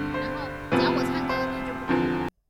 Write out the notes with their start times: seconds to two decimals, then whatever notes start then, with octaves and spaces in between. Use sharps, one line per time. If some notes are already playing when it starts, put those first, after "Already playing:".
Already playing: G2 D3 G3 C4 C5
0.14 C5
0.72 D2 C3 F3 B3 B4
1.29 C5
1.88 E2 D3 F3 C4